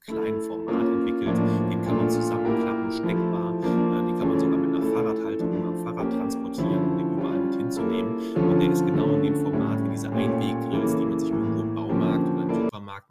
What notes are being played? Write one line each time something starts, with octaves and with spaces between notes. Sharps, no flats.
A3 E4 A4
A#3 C#4 F4
A2 F3 A#3 D4
A#2 A3 D4 F4
A#3 E4 G4 A#4
F3 A3 E4
F3 A#3 D4
C#3 E3 A3 C#4 F4
A3 E4 A4
F3 A3 D4
A#3 C#4 G4
D3 F3 C#4 E4
G3 C#4 F4
A#3 E4 A4
D3 F3 C#4 F4 A4
D3 A3 C#4
A2 G3 C#4
A#2 A3 C#4 G4 C#5
C#3 E3 A#3 E4 A4
A2 E3 A#3
D3 F3 A#3 C#4 G4
A#3 E4 A4 D5